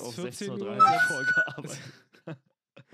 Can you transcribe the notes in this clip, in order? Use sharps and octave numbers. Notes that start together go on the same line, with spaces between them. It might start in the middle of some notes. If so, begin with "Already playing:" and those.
E6
G5
F5
F#6